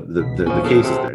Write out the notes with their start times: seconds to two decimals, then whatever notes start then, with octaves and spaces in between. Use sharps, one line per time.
0.20 C#2 B2 B6
0.46 D#2 A#2 E3 F3 C#4
0.64 C#3 A4
0.83 C3 C4 F#4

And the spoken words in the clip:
the the the case is there.